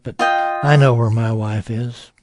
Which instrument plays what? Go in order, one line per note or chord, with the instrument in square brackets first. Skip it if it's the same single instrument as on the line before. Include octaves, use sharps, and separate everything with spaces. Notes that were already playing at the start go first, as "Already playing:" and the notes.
[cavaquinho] F4 D#5 G5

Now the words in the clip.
But I know where my wife is.